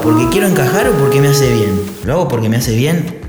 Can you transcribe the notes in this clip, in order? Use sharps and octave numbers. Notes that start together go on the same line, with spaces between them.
D#4
E4
F#4
G#4
F#4
G#4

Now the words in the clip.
¿Porque quiero encajar o porque me hace bien? ¿Lo hago porque me hace bien?